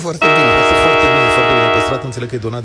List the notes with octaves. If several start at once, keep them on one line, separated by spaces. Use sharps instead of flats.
D#4 F#4 G#4 A#4 E5